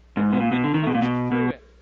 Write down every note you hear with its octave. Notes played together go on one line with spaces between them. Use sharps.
G#2
B2
A#2
B2
D3
D#3
B2
A#2
B2
B2